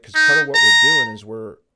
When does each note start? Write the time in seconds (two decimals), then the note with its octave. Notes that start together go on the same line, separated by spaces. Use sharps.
0.15 D#4
0.54 A#5